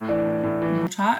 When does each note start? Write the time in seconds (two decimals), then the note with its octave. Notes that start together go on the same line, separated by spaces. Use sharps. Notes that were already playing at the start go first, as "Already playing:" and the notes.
Already playing: A2
0.08 E3 D4 D5
0.26 A2
0.43 A2
0.62 E3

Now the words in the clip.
brutal.